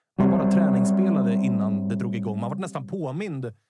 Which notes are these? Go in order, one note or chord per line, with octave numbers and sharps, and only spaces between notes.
F#3 G3 A#3 C4